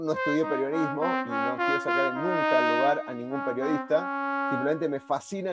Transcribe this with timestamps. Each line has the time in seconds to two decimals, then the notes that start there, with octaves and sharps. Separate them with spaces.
0.14 C5
0.43 D#4
0.72 C#4
1.01 C4
1.30 C#4
1.58 F4
1.87 F4
2.16 D#4
3.32 C#4
3.61 C4
3.90 C#4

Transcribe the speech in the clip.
no estudié periodismo y no quiero sacar nunca el lugar a ningún periodista, simplemente me fascina